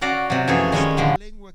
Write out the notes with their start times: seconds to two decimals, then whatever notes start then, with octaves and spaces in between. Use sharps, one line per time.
0.01 C#4 F#4 D5 F5 A#5
0.30 C3 F#3
0.47 F#2 E3 F3 A3 G#4 C#5
0.72 D#3 G3 G#3 C#4 C#5 G#5
0.97 A2 D3 F3 G3